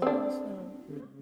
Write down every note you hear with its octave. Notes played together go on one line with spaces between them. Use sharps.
C4 D4